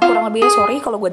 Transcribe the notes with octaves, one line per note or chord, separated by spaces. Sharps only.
F4
G#4